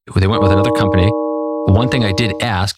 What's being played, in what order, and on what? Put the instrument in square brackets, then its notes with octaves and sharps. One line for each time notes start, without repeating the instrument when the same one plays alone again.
[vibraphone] D#4 A#4 D5 G#5 B5 C#6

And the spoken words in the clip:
they went with another company. One thing I did ask,